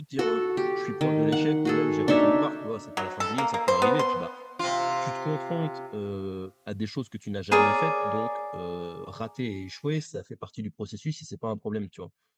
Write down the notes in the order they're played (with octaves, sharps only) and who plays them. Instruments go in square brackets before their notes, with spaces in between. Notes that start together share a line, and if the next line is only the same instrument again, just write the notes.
[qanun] F#4 A4
G4
D#3
F#5
F#4 G#4 A4
D4 D#4 C#5 E5
[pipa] F#3
A4
A#3
A#3
C5
B3
C6
[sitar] C3 F4
[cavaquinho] G#4 A#4 C#5 D5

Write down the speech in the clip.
de dire je suis proche de l'échec ou même j'ai raté une barre tu vois c'est pas la fin du monde ça peut arriver et puis bah tu te confrontes euh, à des choses que tu n'as jamais faites, donc euh, rater et échouer, ça fait partie du processus et c'est pas un problème, tu vois.